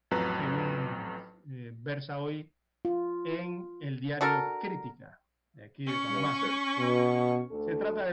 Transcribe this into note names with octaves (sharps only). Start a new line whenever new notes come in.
A1 F2 F#3 B4 A#5
F4
D4 F#4 A4 A#4
C#4 C#6
B2
D2 A4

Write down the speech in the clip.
según eh, versa hoy en el diario Crítica de aquí de Panamá. Se trata de